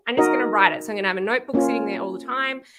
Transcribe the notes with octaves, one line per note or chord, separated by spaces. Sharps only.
D#4 F#4 A#4 D#5
A#3 C#4 F4